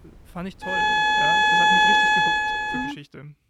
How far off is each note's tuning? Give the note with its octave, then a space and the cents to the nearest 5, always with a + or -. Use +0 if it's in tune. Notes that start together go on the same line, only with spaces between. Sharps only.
G#5 +45